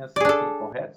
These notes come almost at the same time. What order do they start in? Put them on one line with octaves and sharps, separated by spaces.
D5 G#4 D4 A4